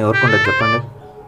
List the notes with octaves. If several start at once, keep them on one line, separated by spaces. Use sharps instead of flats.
G4
A4
C5
D5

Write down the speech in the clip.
ఎవరికి చెప్పండి.